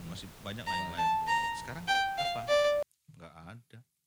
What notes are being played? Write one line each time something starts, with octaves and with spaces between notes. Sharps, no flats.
A#5
A5
A#5
G5
F5
D5